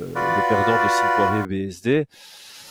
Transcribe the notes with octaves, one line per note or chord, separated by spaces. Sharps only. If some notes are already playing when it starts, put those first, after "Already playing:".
F4 F#4 B4 D5